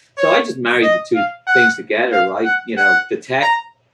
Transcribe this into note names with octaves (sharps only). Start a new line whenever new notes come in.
C#5
D#5
F5
F#5
F5
F#5
F#5
A#5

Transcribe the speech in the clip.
So I just married the two things together, right? You know, the tech,